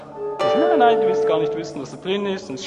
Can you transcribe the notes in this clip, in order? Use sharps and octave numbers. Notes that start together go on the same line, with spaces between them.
G#4 A5
G4 A4 D5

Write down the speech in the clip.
Sagen, nein, nein, du willst gar nicht wissen, was da drin ist, und es ist